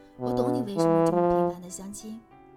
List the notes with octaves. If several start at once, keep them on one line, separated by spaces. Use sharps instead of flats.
B2
E3
F3